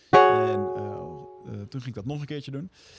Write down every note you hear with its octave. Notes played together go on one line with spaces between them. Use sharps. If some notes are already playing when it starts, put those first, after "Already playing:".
F#4 G#4 C#5 F#5